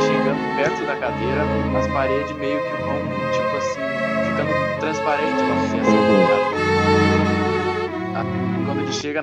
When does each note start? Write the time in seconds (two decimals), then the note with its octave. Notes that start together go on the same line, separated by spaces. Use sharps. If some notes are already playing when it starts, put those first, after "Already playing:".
Already playing: D#3 A3 C4 G#4 C5
0.34 F#4 A4
1.03 E2 C#3 G#3 C4 D#4 A4 C#5
1.71 C5 D#5
2.40 C3 E3 A3 D#4 C5 D#5
3.10 C5 D#5
3.78 F#2 C#3 E3 A3 C#5 E5
4.47 C5 D#5
4.81 A4 C#5
5.16 D#3 A3 C4
5.85 G#4 C5
6.54 F#2 D#3 G#3 D#4 F#4 A4
7.23 F#4 A4
7.91 A2 F#3 C4 E4 F#4
8.62 G#4